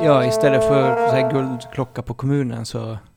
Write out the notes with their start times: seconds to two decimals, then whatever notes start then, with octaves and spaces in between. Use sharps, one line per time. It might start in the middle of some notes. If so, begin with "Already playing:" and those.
Already playing: A3
0.81 A#3
0.96 A#3
1.10 A3